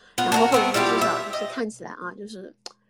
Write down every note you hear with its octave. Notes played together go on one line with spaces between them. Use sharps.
B3 F4
D4 F#4 A#4
A3 B3 C4
G3 E4 F4 G4
E5
D#5